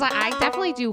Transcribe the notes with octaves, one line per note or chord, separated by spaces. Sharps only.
C#4
E4
C#4
B3
B3